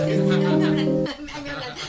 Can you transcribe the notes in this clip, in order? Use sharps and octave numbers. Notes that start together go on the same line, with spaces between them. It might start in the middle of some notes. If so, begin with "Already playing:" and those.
Already playing: D#3 C5 D5
G3
D#4
C4